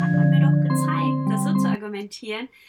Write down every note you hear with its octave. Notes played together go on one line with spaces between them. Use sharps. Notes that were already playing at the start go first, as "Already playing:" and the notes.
Already playing: D3 F3 D4 G#6
D3
D3
C4 C6
C4
G3
C4 C6